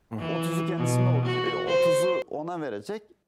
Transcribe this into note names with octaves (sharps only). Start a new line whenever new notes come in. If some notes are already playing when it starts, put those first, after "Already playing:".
E3
B2
F#4
C5